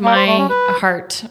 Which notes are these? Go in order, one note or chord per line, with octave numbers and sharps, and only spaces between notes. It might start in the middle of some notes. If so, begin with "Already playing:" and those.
A#3
C5
A3
C#4
B4